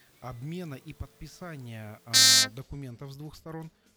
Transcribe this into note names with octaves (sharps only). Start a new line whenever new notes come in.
C4